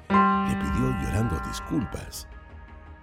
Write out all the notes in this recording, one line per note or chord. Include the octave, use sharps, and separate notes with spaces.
G3 C6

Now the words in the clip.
le pidió llorando disculpas.